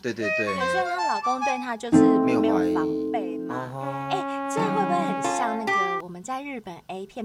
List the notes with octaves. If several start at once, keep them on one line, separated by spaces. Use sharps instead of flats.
D#5
C#6
C5
F5
A5
D6
G#5
A3 C4 D#4
C#4
D#3 F#3 G3
F4 A4
G4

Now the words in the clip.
对对对，对，虽然她老公对她就是没有防备嘛。哎、uh 这会不会很像那个我们在日本 A 片？